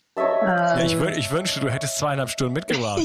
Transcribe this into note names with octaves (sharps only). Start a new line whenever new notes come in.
C#5 D#5 E5 A5